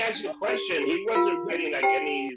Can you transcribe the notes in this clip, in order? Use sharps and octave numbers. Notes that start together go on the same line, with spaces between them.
D4
G4
G4
F4 A#4 F5
D4
G4 C5 G5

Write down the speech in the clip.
ask you a question. He wasn't getting like any